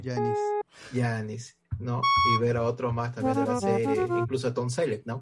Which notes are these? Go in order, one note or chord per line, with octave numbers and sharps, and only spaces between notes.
G#4
C#6
C4
C#4
B3
G3
C#4
F#4
F4